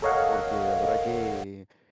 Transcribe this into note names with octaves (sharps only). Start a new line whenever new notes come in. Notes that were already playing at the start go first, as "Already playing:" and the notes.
A4 A#4 C#5 D#5 F5 F#5